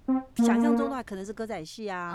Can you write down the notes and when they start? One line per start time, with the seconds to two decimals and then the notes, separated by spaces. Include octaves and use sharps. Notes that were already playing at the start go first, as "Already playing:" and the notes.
0.08 C4
0.39 A#3